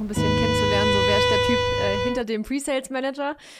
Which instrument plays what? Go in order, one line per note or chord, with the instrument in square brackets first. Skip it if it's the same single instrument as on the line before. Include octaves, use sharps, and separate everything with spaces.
[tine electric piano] D#2 G#2 [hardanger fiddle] B4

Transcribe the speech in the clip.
ein bisschen kennenzulernen. So, wer ist der Typ äh, hinter dem Pre-Sales Manager?